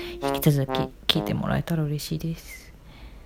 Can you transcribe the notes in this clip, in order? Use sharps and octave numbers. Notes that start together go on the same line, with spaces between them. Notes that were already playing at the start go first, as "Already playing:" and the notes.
Already playing: F4
C#3
C3
G#2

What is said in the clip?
引き続き聞いてもらえたら嬉しいです。